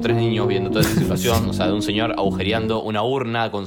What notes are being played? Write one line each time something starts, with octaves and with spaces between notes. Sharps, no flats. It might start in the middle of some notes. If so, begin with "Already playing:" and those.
Already playing: A#3
A#2
F#4
A2
F#2
G1
D#4
D#4
F#2
A3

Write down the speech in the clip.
tres niños viendo toda esta situación, o sea, de un señor agujereando una urna con